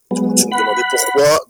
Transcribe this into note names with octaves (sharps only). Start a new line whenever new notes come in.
F#3 G#3 B3
F#5 B5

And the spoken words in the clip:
Du coup, tu me demandais pourquoi.